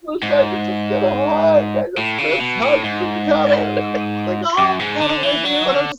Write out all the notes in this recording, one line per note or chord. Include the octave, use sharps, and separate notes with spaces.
G#2
A2
C#3
B2
A2
G#2
F#2
G#2
D3
E3
F#3
D3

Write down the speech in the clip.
wish I could just get a hug. I just miss hugs and cuddles. Like, oh, I'll cuddle with you, and I'm just